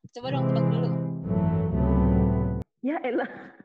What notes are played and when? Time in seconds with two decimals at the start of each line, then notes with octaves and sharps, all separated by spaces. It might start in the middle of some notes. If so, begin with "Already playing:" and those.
0.25 C3 E3 G#3 C4
1.24 G#1 F#2 E3 F#3 A3
1.74 C#2 A2 C3 F#3 A3 B3